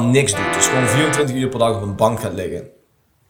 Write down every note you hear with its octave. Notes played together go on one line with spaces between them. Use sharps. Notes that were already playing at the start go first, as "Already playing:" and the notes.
Already playing: C5 E5
E3 B3 D4 D5
F4
G4
A4
B4
C5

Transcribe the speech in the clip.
niks doet? Dus gewoon 24 uur per dag op een bank gaat liggen.